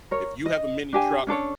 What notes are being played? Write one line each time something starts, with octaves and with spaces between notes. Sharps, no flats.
A#4 C#5
D#5
D4 G4 G#5
C#4 D4 A4 C#5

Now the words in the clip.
If you have a mini truck